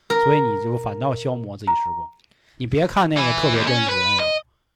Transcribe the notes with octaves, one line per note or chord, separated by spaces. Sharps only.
A#4
A#5
E3
D#2
C#4
B4
D#5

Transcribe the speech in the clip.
所以你就反倒消磨自己时光。你别看那个特别真实的那种，